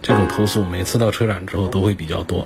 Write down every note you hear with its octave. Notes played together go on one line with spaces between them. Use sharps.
C#4 F4 F#4 G#4 A#4 C5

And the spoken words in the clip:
这种投诉每次到车展之后都会比较多。